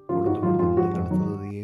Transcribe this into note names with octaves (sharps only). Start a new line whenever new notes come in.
C#3 F3 F4
G#2 F#4
D#3 F#3 F4
F2 F4
F3 F#4
F2
D#3 F#3